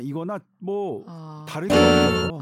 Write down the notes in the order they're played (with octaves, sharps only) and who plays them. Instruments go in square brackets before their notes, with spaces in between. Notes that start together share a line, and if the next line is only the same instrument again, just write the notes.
[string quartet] F2 F6 [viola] F#3 A4 [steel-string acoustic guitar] A#3 B3 D4